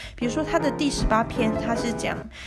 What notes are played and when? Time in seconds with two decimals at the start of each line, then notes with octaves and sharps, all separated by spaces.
0.21 D#3 C5
0.25 G#2
0.47 G#4
0.59 C#2 C#3 F3 A#4
0.98 F2 C3 D#3
1.36 F#2 D3 F3 B4
1.46 C5
1.55 E5
1.65 D#5
1.75 C#2 C3 E3 B4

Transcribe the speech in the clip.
比如说他的第十八篇，他是讲